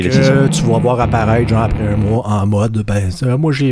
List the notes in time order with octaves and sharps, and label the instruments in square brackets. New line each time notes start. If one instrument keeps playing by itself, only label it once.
[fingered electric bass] D#3 F3 G#3
D2 G#2